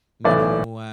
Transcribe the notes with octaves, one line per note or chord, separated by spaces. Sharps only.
B1 A2 E3 D5